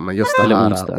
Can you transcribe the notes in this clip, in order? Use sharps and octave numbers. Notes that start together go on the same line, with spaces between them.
B4
D5
C5